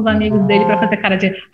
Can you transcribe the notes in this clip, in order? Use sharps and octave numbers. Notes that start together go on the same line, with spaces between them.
F#2
E2
C3
C#3
F3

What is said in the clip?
os amigos dele para fazer cara de